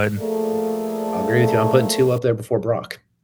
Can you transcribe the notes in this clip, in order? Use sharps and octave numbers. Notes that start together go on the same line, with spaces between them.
F3 A3 A#3 G#4 A4 D5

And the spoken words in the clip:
And I'll agree with you. I'm putting two up there before Brock.